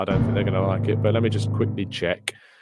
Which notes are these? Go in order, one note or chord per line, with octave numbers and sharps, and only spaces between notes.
G#2 C3 D#3 A#3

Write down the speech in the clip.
I don't think they're going to like it. But let me just quickly check